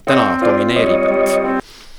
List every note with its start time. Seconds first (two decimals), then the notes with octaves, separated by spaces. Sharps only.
0.07 C4 C#5 D#5
0.41 F4 C5 D5
0.76 G3 C#5 D#5
1.10 G3
1.44 C4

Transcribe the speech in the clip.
täna domineerib, et